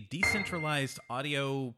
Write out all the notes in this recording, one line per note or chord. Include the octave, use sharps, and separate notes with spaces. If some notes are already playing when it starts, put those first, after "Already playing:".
C7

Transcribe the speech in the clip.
decentralized audio